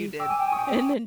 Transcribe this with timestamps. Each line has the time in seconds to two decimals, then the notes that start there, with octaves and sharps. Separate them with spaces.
0.20 G5 D6 E6
0.29 G#5
0.39 G5
0.48 G#5
0.52 G5 C#6 D#6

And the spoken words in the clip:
you did. And then